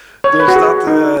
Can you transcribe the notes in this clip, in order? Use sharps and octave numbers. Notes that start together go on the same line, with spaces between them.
C#5
B4
F#4
G#4
D#4